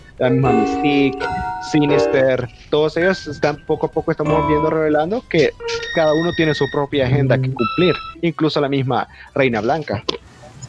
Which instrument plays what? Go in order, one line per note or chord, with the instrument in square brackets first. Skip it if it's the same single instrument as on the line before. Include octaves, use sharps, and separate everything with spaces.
[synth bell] A#4
C#4 E4 G4 G#4 F#5 E7
F#5 A#5 F6 F#6
D4 E4 G4 A#4 B4 D5
[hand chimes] G6
[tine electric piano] D2 C6 C#6 [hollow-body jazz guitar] D4 E4
[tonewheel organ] A#4
A#6
C3
E6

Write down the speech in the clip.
la misma Mystique, Sinister, todos ellos están poco a poco estamos viendo revelando que cada uno tiene su propia agenda que cumplir, incluso la misma Reina Blanca.